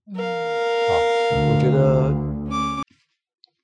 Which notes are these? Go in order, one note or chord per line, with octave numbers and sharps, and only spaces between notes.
A#4 F5
D2
C#4 D6